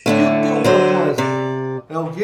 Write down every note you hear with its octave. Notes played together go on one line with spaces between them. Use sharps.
A2 D3 A3
D3 F#3 C5
C3 D5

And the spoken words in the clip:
E o teu Ele propósito? acha que É o quê?